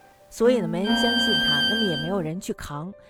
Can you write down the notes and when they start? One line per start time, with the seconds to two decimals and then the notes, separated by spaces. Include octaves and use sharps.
0.45 A3
0.86 F2 A#3 G6